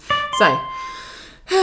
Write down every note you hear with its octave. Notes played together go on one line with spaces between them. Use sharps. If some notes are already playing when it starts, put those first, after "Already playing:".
D5
C6